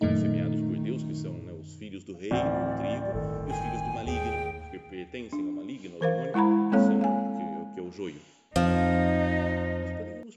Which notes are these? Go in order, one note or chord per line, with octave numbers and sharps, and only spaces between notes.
F#2 A#2 D#3 A3 D#4
D1 E3 C4 D5 F#5
G1 D#3 A4
G5 G#5
D#2 G#4 G5
D4
E3 A#4 C5 F5
G#3 E4 F#5 A#5 B5
G#3 A#3 C4 A4 C#5 F5
F5 G#5
F2 F3 D#4